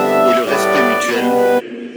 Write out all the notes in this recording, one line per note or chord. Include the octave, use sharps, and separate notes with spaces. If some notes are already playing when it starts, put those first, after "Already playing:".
Already playing: F2 D3 G3 B3 D4 E5
A2 G3 B3 D5
B2 G3 B3 B4